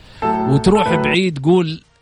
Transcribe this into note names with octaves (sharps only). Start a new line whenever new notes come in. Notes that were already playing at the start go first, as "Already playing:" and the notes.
A2 F#3 A4
A4
A2 F#3 B4